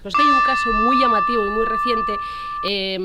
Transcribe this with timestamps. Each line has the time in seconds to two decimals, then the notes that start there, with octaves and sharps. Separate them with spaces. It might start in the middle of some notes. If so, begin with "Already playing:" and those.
0.14 D6 A6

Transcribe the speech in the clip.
Pero es que hay un caso muy llamativo y muy reciente eh,